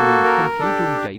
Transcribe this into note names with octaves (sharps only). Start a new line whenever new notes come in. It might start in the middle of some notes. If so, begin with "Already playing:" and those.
Already playing: A#3 F#4 A4
A#4
D4 G4 A4